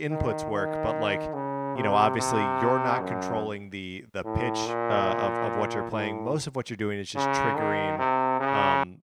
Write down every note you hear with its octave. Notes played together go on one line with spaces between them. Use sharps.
D#3
D#3
C#3
C3
C3
F#2
A2
A#2
A2
C#3
D#3
C3
C#3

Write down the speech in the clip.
inputs work, but like, you know, obviously you're not controlling the the pitch uh, of of what you're playing. Most of what you're doing is just triggering um